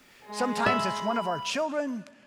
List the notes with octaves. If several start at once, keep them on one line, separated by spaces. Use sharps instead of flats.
G#3 G#4
E5 B5